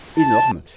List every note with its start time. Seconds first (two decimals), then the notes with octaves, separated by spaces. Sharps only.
0.17 A5